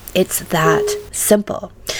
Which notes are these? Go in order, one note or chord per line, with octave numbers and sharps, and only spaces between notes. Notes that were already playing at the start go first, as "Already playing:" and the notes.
G#4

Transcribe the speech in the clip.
It's that simple.